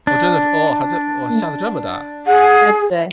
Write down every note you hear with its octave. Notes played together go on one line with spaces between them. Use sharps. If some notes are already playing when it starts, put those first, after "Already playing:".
D4
G#4 F#5